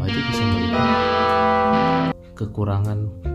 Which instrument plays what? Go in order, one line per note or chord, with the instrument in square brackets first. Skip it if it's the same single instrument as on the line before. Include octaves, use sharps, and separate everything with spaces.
[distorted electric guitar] A#3
[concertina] G4 B4 E5 [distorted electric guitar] D#5
[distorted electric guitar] A3 B5
E3 C4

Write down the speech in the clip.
aja bisa melihat kekurangan